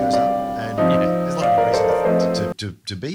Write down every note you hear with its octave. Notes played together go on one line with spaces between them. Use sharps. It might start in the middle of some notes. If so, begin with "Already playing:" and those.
Already playing: C3 G3 D4 D5 F5 G5
D5 F5
F3 C4 D#4
D5 F5
A#4 D5
A4 C5
A#4 D5
F3 A3 C4 C5 D#5